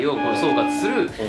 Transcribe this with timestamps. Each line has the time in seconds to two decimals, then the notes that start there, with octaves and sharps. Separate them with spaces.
0.15 D4 G#5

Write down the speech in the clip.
これ総括する